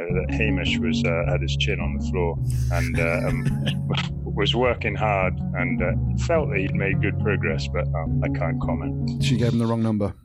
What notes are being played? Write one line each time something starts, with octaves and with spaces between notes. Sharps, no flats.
C#2 C#3 F#3
C#4
C#4
F2 C#3 A#3
C#2 C#3
C#2 C#3 G#3
A#3
C#2 B2
D#2 C#3 B3
B3
A#3
F2 C#3 G#3
F#3
F3
C#2 C#3
F2 C#3
D#2 C#3 F#3
F#3
B3
A#3
C#2 B2 G#3
F#3
F2 C#3 F3
F3
F3
F#2 C#3 F3
G#3
C#2 C#3
D#2 C#3 B3
C#4
B3
D#2 C#3 B3
C#4
A#3
F2 C#3 G#3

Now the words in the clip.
That Hamish was uh, had his chin on the floor and uh, um, was working hard and uh, felt that he'd made good progress, but uh, I can't comment. She gave him the wrong number.